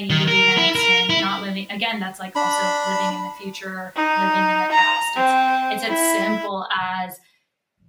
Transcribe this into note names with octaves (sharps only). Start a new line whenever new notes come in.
D#3
A#4
E4
A#4
E4
D4 B5
D#4
A#5
C4
E4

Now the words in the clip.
need to do next and not living again that's like also living in the future living in the past. It's it's as simple as